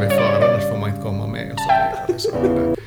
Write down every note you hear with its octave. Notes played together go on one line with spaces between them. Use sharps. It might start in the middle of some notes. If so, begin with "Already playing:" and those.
Already playing: C#3 G3 D4
C#5
D5
C#5
D5
A5
E5 G5
E2 C#3 E3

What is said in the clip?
vi far, annars får man inte komma med och så vidare. Så, det, där.